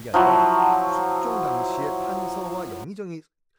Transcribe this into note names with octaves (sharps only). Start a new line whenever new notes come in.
F3 F#3 E4 F#4